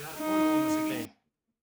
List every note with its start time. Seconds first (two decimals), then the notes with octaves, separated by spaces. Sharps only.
0.19 D#4